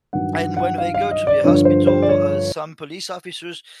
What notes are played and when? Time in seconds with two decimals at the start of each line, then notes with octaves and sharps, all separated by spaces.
0.13 G2 D#3 F#3 F#5
0.35 F#5
0.57 F#5
0.78 F5
0.94 F5
1.11 D#5
1.27 D5
1.44 G2 D3 F3 C#5
1.65 C5
1.87 C5
2.02 D5
2.09 C#5